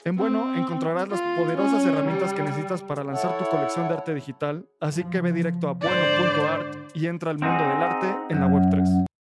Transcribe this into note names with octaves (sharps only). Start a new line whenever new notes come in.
C4
F4
C#4
G3
E4 A4 C#5 F#5
F3
G#2 D3 C5 D5
C4 D#4 F#4 G#4
F#2